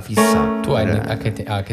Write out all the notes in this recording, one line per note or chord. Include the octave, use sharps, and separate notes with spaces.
A3 C#4 A#4